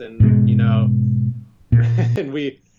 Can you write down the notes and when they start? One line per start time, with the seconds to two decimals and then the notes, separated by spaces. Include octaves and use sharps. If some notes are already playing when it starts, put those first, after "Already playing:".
0.20 G#2 B2 G#3
1.72 A#2